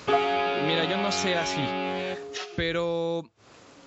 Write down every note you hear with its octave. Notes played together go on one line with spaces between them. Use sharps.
F#3 C#4 G#4 F5